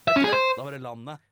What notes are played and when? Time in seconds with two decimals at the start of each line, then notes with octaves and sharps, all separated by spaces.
0.08 E5
0.16 C#4
0.24 G#4
0.32 C5